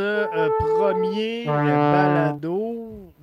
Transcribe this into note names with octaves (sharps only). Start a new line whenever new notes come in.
A4
D3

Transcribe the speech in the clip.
euh, premier euh, balado